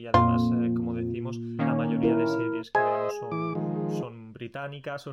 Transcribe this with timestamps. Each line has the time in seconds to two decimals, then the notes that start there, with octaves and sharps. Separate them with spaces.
0.14 F2 A#2 F4
1.59 D#3 A#3 C#4
2.03 E4 A#4
2.75 G#4 C5 D#5 E5 G#5
3.32 E3 D6
3.55 D#3 F3 G#3